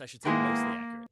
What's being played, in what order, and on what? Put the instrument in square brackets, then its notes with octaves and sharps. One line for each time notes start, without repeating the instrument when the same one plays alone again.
[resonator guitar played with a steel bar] D#3 G#3 B3 E4 G#4 [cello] A#3